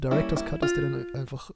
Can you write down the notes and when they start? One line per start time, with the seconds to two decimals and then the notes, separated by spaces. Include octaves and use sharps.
0.11 G3 A#3 C#4 E4
0.37 E4
0.62 F4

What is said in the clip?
Director's Cut ist, der dann einfach